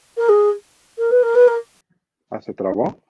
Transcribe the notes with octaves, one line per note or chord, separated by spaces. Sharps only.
A#4
G#4
A#4
B4
A#4
B4
A#4